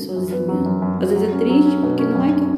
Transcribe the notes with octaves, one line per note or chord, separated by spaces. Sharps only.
F#2
B3
F#3
F#2
F#2
F#2
F#3
C#4
F#3
C#4
B2
C#4
F#2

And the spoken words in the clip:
sozinha. Às vezes é triste porque não é que eu